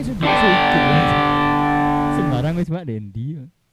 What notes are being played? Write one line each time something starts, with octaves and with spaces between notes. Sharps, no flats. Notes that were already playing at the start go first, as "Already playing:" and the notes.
D3 D4 G4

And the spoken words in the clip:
iso di sikil ya sahur. Sembarang wis mak dendi.